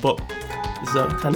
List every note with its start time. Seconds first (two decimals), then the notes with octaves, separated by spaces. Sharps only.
0.29 E2 G#4
0.50 B1 B4 G#5 A5
0.87 F#4 D#6 G6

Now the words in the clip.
but there's a kind